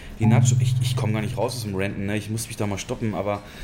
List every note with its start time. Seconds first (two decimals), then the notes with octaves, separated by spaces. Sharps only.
0.23 A2 C3